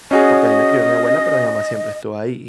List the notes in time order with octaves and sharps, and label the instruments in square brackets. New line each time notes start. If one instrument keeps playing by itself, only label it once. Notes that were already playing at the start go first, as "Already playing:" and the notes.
[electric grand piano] C#4 F#4 G#4 [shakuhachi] D#5